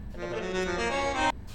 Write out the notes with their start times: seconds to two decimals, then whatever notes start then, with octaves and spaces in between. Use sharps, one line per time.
0.15 F3
0.33 A3
0.41 F#3
0.53 F#3
0.66 F3
0.77 A#3
0.90 C#4
1.14 C4 D#4